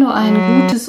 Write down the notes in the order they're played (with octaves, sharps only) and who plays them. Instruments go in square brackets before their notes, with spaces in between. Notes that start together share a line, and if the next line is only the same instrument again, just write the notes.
[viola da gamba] F#3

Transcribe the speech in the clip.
du ein gutes